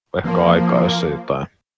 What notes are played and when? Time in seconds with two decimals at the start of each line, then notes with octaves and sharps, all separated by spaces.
0.23 F3 A#3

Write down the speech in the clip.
ehkä aikaa, jos ei jotain